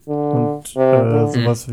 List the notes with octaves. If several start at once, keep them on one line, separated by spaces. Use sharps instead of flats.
D3
C3
D3